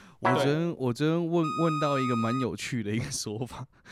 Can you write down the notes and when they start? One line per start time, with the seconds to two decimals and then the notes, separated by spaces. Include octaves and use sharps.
0.25 F#3 E4
1.43 D#6